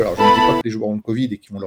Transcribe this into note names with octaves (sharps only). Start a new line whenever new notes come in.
B3 E4 A4 A5 B5